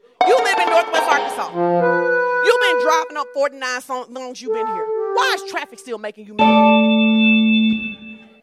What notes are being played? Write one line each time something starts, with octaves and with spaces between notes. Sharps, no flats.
F#5
A#4
F4 A5
A4
C5 G5 A#5
G#3 C4
F3
B4
A4
G4
A3 A4 D5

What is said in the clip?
You live in Northwest Arkansas. You've been driving up 49 so long you've been here. Why is traffic still making you mad?